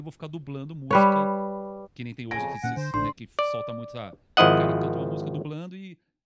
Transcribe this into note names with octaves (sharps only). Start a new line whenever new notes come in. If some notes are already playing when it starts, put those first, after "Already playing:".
G3 B4 C#5
F2 C#3 G#5 A#6 D7
A#2 A#3 C#4 F#5
D3 C5
A1 D3 C6
D5
G#1 F3 E4 D#5 F#5